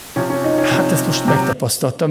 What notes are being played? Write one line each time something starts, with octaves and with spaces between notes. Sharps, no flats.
C3 F3 C#4
C#4
D#4
C#4
C3 F3
C3 F#3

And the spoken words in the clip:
Hát ezt most megtapasztaltam,